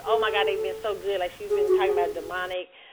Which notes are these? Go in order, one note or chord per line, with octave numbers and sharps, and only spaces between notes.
A4
G#4
F#4
G#4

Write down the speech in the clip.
Oh my God, they've been so good. Like she's been talking about demonic,